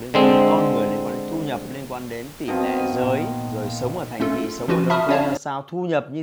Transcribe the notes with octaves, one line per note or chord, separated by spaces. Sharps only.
D3 G#3 C4
B2 D#3 F3 C4 F#4 D#6
A#2
A3 C#4 F4 A4
F3 C#4 F4 F#4 B4
E5 A5 B5 C#6 D#6 F6
C#4 D4 C#5 D5 F5 A5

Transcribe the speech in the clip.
liên quan đến con người liên quan đến thu nhập liên quan đến tỷ lệ giới rồi sống ở thành thị sống ở nông thôn ra sao thu nhập như